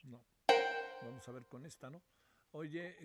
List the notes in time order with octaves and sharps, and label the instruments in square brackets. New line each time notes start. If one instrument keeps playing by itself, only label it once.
[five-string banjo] A#4 C5 F#5 G5